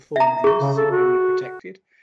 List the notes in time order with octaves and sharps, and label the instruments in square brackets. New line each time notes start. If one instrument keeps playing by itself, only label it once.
[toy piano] E5 A#5
G#4 C#6
[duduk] C#3
A4
F#4